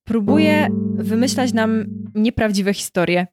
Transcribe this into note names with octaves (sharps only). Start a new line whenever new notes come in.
G#2 G3 A3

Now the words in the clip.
próbuje wymyślać nam nieprawdziwe historie.